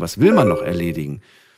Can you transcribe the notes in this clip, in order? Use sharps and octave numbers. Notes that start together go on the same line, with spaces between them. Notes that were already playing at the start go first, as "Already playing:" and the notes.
D#4
C5
G4
G#4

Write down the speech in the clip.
Was will man noch erledigen?